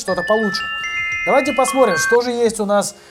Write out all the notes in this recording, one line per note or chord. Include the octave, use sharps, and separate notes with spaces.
A6
F#7
E6
F7
C7
D#7
C7
D#7
F#7
C#6
G6